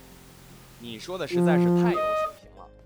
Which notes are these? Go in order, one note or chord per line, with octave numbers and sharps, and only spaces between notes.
F3
D#5